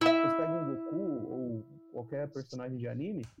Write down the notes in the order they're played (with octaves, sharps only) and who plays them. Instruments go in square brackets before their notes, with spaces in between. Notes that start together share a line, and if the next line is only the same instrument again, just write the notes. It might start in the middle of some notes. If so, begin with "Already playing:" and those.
[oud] E4 E5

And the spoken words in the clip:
Eles pegam um Goku ou qualquer personagem de anime,